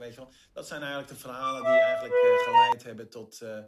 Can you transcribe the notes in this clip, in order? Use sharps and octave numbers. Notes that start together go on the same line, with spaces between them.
D6
E5
B4
A#5